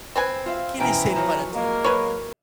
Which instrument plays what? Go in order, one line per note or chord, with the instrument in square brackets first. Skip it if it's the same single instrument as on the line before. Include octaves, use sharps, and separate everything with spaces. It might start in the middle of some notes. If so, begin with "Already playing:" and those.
[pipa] C4 B4 G#5
[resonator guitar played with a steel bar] F4 E5 F5
[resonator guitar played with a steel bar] B2 C#4 G5 [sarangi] E3 [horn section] A#5
[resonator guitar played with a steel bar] F3 F#3
[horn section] G#3 A#3 [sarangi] A#4
[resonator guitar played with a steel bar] F#3 [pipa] B4 C#5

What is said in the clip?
¿Quién es Él para ti?